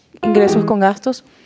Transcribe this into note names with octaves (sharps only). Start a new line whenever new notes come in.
F4
F#4
E3 G#3 G4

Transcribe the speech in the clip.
ingresos con gastos,